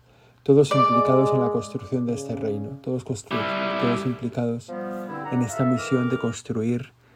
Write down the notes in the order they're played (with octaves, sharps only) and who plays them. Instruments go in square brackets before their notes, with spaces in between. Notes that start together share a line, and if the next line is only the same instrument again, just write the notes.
[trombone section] G#3 [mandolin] D5
[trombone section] C#3
[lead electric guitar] G3 E4
[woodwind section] F3 G3 B3
G2 D3 C4 E4
D4 F#5 A#5
F4 A4 E5
A2 D#3 E3 A#4 D6 F6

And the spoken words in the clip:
Todos implicados en la construcción de este reino, todos, todos implicados en esta misión de construir